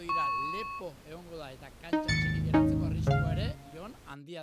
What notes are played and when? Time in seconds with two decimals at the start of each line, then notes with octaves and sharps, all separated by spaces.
0.09 C#6
1.93 D#4
2.08 G#1 D#2 A#2 A6 C#7
2.54 C#4 D#4
3.07 C#3 F5